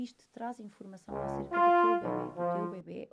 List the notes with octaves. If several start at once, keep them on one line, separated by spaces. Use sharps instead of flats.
C#2
F4
B1
F3